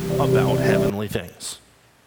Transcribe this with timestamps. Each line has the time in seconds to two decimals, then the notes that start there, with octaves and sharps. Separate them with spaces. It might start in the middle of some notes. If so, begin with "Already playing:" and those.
Already playing: E2 C3 G3
0.10 C3 D5
0.29 G3
0.46 E2 D5
0.58 E5
0.64 G3
0.71 D5